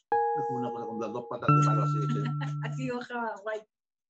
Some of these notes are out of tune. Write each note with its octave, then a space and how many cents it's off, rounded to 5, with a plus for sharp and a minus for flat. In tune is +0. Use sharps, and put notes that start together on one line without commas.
A#4 +0 G#5 -5
D3 -5 E6 +30